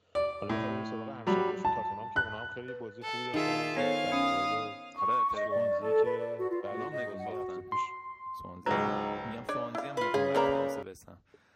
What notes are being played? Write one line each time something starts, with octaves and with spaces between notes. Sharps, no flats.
D5
A2
F#3 G3 B5
A5
F#6
B4
A4
D#3 F4 G#4 E5 A5
B3 A4 C5 C#5 F5 G#5
C#4 D#6
C#6
D#5
D5
A4
B4
D5
F#4
F4
F#4
D#5
F#5
F#4
C6
C#2 G#2 F#3 D4 B4 A#5
D4 C#5 D5
E4 F5
F4 B4
C#3 G#4 F5
A#3 C4 A#4 B4 D5 A#5